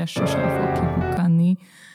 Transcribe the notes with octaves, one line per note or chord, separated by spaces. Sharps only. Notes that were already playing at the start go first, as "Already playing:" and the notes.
F2 C#3 F3 A3 D5
C#5
C5
G4
F#4
G4
F1 E2 C3
F#4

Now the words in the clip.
ez sosem fog kibukkanni.